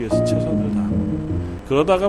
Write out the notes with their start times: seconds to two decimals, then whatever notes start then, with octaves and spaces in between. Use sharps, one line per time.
0.11 A#1 D#5
0.31 A#1
0.50 G#2
0.70 G#2
0.90 F1
1.10 D#3
1.29 F2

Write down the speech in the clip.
위해서 최선을 다합니다. 그러다가